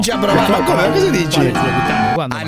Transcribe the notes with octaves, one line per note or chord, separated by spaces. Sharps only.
C3
F#2
D#3
F3
D#2
D2